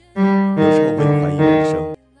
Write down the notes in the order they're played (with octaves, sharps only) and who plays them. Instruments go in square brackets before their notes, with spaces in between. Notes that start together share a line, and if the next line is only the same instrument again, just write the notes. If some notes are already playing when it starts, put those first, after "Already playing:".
[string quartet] G3
D#3
D3
D#3